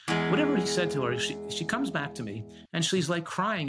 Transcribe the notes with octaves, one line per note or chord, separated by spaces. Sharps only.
E2 G#3